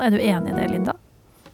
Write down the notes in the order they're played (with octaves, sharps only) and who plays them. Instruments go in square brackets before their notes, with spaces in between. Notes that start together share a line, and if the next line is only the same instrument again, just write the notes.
[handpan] E4 A#4
E3
E3 A#3 F#4 F#5
A3 F#4